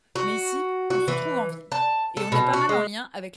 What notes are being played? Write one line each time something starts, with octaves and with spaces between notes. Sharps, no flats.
F#4
F#4
E3
A5
A4
B2
F#4
G#3